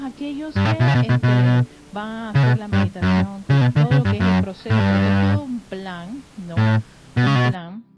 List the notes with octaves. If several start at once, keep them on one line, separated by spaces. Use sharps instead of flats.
G2
A2
B2
C#3
B2
B2
B2
C#3
B2
G2
F#2
C#3
B2
D3
C#3
G2
F#2
A2
G2
A2
B2
C#3
B2